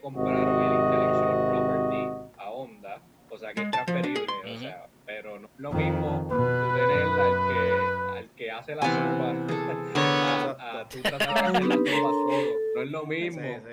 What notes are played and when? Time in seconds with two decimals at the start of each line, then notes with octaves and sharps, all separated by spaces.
0.15 G#1 C3 F#4 D#5
3.57 G#3
3.73 A5
3.88 F3
4.03 D4
4.16 G#4
4.28 C6
5.70 F2 D#3
6.30 B2 B4
6.90 F#2
8.82 C3 E3 B3 G#5
9.48 G#4 A4
9.95 D3 B3 A#4 C#5
11.27 G#3 C#5 F5 A#5 D6 E6
11.45 F#3 F#4
11.61 B3 C4 D4 D#4 G4 B4
11.89 D4 A4 A#4 C#5 A#5 C6
12.38 A4